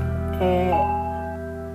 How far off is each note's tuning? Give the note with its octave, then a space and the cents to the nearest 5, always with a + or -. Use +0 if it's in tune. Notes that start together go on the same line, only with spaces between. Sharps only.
G#5 +0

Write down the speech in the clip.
é,